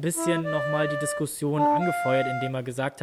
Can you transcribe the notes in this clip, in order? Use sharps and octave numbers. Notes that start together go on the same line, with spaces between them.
E4
D5
D4
F5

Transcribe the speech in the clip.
bisschen nochmal die Diskussion angefeuert, indem er gesagt